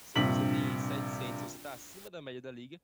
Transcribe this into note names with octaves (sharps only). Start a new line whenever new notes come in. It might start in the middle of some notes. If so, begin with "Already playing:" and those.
A#1 G2 C3 B6 F#7